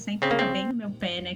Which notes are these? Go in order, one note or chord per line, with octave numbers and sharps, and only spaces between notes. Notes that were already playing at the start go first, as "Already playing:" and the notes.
C#3 C4
A#3
C4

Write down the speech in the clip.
sempre fica bem no meu pé, né?